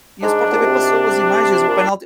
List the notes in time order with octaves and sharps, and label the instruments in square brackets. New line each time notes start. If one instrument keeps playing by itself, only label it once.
[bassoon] G#2 [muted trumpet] D4
[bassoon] A#2
C3
A#2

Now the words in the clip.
E a Sport TV passou as imagens, o penalti.